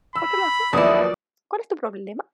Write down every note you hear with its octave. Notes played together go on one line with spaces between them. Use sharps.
B5 E6
D#2 F3 F#3 G#3 B3 E4 D5 D#6